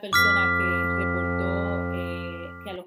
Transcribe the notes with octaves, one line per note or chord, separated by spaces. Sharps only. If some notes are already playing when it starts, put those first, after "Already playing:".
F2 D6 F6 B6